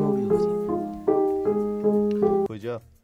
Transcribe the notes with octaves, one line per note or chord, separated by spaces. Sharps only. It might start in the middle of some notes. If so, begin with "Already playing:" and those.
Already playing: G#3 G4
F3 G#4
D#4 F4
D#4 G4
G#3 G#4
G#3 G#4
F3 G4